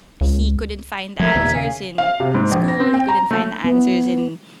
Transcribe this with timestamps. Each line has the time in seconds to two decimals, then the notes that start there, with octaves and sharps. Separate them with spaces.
0.21 C#2
1.20 F3 A3 A#4 E5 G#6
1.35 D#2 A#2 D#3
1.54 C#3 F5 G#5
1.98 F5
2.20 C3
2.35 G#2
2.52 A#1
2.68 A#6
2.80 C4
2.94 G5
3.08 A#5
3.31 A3
3.64 B3 E4